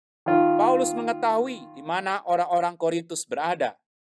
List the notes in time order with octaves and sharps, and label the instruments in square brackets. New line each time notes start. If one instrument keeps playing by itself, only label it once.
[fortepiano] D#3 F4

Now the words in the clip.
Paulus mengetahui di mana orang-orang Korintus berada,